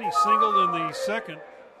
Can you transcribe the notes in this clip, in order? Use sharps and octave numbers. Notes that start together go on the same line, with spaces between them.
G#5
D#6
C#6
D6
D6